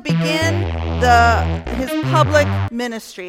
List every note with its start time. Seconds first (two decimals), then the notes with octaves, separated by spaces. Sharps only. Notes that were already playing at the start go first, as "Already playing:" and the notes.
0.09 E3
0.42 G2
0.65 E2
1.66 B1
1.87 D#4
2.03 C3
2.25 F#2
2.45 G2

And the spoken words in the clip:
begin the, his public ministry.